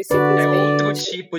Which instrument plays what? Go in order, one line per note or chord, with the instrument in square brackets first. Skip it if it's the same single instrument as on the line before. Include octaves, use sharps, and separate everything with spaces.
[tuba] D3 [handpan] F#4 B4 [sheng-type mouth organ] D5